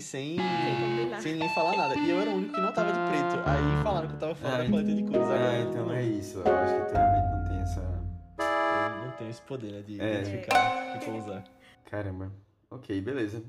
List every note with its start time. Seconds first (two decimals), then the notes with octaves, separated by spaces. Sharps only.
0.39 F4 G#5
1.42 A5
1.96 D4
2.54 E5
2.78 F3
3.46 D2
4.67 G#3 B3
5.14 E4 F#4 A#4 D#5
6.46 F#4 G#4 C#5 D#5 F#5
6.95 G1 F2 F5
8.39 E4 G#4 D5
10.51 C4 F#5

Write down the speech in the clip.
sem, Sem combinar. sem ninguém falar nada. E eu era o único que não tava de preto. Aí falaram que eu tava fora Ah, da ent- paleta de cores. Agora, ah, então não. é isso. Eu acho que tu realmente não tem essa. Eu não tenho esse poder, né, de É. identificar o que for usar. Caramba. Ok, beleza.